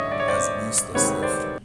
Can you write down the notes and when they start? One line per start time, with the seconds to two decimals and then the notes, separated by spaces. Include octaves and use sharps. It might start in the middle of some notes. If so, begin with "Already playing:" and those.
Already playing: A1 G2 D3 C#5 D#5 E5
0.12 D5
0.20 C#5
0.28 C5 D5
0.94 D2 C3 D#3 G#3 C4 B4 C#5
1.23 C5 D5